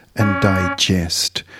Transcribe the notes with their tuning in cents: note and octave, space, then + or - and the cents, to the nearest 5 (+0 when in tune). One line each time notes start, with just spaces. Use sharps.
C#4 +0 C#5 +45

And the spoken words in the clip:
and digest